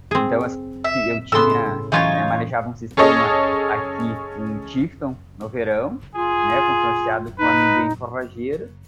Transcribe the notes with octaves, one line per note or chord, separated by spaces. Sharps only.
C4 G#4
E5
A2 C#3 B3 C6 E6
E3 F#3 C#4 D#4 F4 C#5
C#4 G#4 A4 C#5 D#5
F4 G#4
D#4 B4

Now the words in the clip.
Então, assim, eu tinha, né, manejava um sistema aqui com Tifton no verão, né, consorciado com amendoim forrageiro,